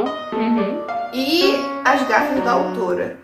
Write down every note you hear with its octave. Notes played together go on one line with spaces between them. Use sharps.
D#5
A3
D5
F5
C#4
D#5
D4
F#3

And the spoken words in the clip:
Uhum. e as gafas da autora.